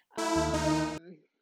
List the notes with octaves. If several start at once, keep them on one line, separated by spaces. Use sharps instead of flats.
A3 E4
D#2
D#2 D#4
D#3